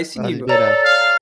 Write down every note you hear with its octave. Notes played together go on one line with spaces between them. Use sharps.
A4 C#5 D5 A#5
F5